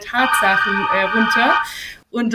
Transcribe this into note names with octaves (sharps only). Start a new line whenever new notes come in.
A5 A#5 D6 D#6 F#6 G6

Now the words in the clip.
Tatsachen äh, runter und